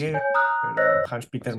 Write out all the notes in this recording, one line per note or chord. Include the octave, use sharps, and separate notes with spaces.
C#5 G#5 G6
A#5 D#6 F6 F#6
C5 C#5 D#5 E6 F#6 A#6